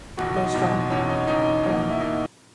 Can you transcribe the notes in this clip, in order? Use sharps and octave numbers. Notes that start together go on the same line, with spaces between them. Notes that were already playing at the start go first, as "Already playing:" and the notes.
F#1 E2 B2 F#4
D#4
F#1 E2 B2
F#1 E2 B2 C#4
D#4
F#1 E2 B2 D#4
E2 B2 A#3
E4
B2 A#3 D#4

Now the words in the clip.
based on um,